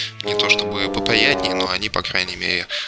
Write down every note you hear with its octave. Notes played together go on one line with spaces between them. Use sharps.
G#2
G2
F#2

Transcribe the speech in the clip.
не то чтобы поприятнее, но они, по крайней мере,